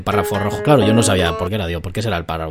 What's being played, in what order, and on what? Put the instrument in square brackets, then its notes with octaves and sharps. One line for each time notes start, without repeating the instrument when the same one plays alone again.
[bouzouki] G#3
G#3
[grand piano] C4 D#4 G#4 C#5
[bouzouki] G#3
A3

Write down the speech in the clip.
párrafo rojo. Claro, yo no sabía por qué era, digo, por qué será el párrafo.